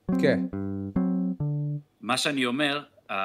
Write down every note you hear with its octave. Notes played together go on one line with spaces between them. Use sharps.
F#3 C4
G2
F#3 C4
D3